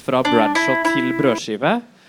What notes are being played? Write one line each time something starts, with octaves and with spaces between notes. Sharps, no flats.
D4
E4
E4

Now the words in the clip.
fra Bradshaw til brødskive.